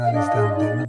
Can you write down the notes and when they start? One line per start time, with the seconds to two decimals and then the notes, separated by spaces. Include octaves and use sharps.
0.04 F5
0.13 D4 D#5
0.33 F4 G#4
0.54 D#4 D5